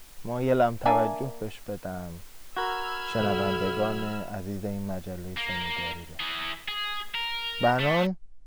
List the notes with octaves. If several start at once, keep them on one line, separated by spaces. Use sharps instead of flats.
A#3 D4 E5 G#5
F#4 A#4 B5 E6 F6 G#6
B1
A#3
E3 G#4
G#4
A#4
A3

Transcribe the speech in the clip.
ما یه لم توجه بهش بدم. شنوندگان عزیز این مجله شنیداری رو. بنان